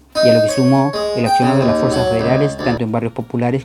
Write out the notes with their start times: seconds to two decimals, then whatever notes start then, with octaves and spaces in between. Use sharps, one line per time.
0.15 D#4
0.49 C#5
0.93 G#3
1.26 G5
1.42 C#3
1.61 D#2
1.92 F#3
2.19 C#2
2.59 D2